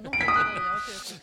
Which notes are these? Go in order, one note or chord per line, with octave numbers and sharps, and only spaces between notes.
D7
B6
D#6
F#6